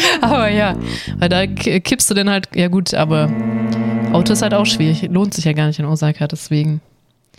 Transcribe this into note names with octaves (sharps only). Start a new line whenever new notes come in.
A#1
A#1
G1
A#2 A3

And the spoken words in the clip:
Aber ja, weil da kippst du den halt, ja gut, aber Auto ist halt auch schwierig. Lohnt sich ja gar nicht in Osaka, deswegen